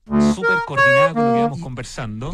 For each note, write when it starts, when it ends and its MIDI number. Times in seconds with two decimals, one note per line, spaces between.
0.09 0.31 38
0.43 0.64 70
0.76 1.05 73
1.16 1.46 58